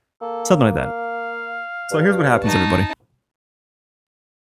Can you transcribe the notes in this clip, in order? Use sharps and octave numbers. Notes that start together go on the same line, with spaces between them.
A#3 A4
F5
G2
D#4 F#4 A5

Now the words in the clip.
Something like that. So here's what happens, everybody.